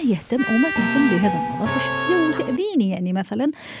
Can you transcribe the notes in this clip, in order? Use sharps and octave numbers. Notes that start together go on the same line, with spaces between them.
G4
C3 A#3 A5
B3 G#5
C3 A4 C#5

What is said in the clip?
يهتم أو ما تهتم بهذا النظافة الشخصية نعم. وتأذيني يعني مثلا